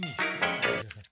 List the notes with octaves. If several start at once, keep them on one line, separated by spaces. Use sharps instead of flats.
F5
F#3 D#4 E4 A#4
F2 G#3 C#4 E5 F#5 G5
A#1 A#3 B3 B4 C#5 A5